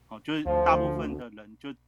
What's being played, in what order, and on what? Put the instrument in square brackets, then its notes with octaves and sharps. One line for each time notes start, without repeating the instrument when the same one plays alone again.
[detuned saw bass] D2 [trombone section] F3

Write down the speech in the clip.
哦，就是大部分的人就